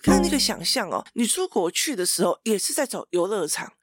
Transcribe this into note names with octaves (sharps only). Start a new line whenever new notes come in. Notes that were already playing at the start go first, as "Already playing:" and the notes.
G1 G3 C#4 C5 D5 G#5